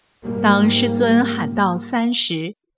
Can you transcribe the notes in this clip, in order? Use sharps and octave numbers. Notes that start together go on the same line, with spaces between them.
G#2 G3 A#3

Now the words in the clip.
当师尊喊到三时，